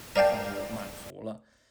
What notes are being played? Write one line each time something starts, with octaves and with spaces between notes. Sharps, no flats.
A#4 D5 F5 G5 A5